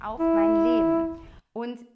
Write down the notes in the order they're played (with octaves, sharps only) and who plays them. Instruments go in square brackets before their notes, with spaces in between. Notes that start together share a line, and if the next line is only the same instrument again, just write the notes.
[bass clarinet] E4